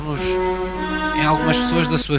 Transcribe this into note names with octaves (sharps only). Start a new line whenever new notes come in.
F#3
D#4
B3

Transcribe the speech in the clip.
nos, em algumas pessoas da sua